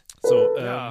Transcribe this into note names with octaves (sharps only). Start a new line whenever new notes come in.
B4
A4